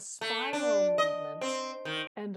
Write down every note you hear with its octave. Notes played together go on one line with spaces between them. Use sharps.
A3
D4
D#5
C4
D#3